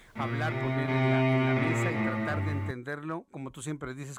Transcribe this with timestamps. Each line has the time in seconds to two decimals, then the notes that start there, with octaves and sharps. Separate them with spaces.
0.15 A#2
0.51 C3
0.86 C3
1.56 A#2
1.92 A2
2.27 G2